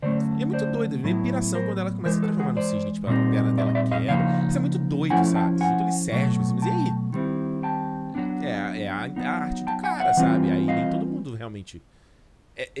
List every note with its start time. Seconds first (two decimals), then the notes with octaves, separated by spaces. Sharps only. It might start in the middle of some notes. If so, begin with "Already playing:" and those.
0.02 D3 F#3 A3 C#4 C5 D5
0.53 C5 D5
1.04 A2 F#3 B3 E4
1.55 A#4 C5
2.05 E3 G#3 A#4 C5
2.23 A4 B4
2.39 F#4 G#4
2.57 C5 D5
3.07 A#2 G3 C4 D#4
3.58 D5 E5
3.67 D#5
3.75 D5 E5
3.91 D#5 F5
4.08 C#3 F3 A#3 D#4 F5
5.10 F3 A3 C#4 E4 F#5 G#5
5.35 G5 A5
5.61 F#5 G#5
6.12 B2 F#3 A3
6.62 G5 A5
7.13 D#3 G3 C4 E4
7.63 G5 A5
8.15 F#3 B3 D4
9.16 F#3 B3 D#4
9.67 G5 A5
9.84 F#5 G#5
10.00 E5 F#5
10.17 E3 G3 C4 F4
10.68 D#5 F5